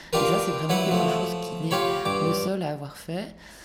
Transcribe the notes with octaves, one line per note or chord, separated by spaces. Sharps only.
D4 F4 G4 A#4 B4
F#3 E4 B4 F#5
F3 A3
F4 G4 C#5 B5
G2 D6